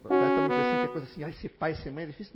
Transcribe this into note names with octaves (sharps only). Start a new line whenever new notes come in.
C#4 F#4
B3